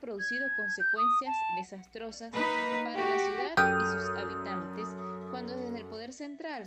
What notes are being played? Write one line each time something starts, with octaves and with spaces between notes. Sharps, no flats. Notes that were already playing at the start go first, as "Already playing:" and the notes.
G#6
G6
D#6
A5
A#3 D#4 B4
F#4 G4
F#2 G4 A4 D#6 F6 G6